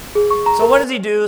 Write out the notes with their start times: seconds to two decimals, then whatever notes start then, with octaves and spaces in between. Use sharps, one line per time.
0.15 G#4
0.30 C#6
0.46 A#5
0.62 A#4